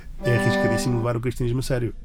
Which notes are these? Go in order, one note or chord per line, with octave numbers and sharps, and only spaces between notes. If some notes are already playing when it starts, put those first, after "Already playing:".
G3 B3 D5